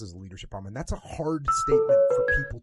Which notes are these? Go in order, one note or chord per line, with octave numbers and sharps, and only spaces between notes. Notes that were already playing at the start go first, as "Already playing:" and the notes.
E6
A4
C#5
B4
G#6